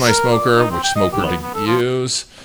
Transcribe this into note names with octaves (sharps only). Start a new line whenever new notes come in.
A#4
D5
D#4
C4
G5
D#5
G4
B3
B3
A4
F3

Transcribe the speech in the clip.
my smoker, which smoker Love. to use.